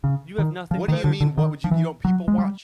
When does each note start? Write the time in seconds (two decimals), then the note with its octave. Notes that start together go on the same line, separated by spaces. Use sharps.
0.04 C#3
0.38 D#3
0.71 F3
0.88 D#3
1.04 D3
1.21 D3
1.38 D#3
1.64 F3
1.71 E3
2.05 F#3
2.28 G#3
2.38 G3